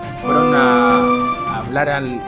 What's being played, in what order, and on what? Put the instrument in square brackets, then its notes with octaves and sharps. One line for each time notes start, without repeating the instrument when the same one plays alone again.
[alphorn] B3 [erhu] D6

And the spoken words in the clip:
fueron a, hablar al.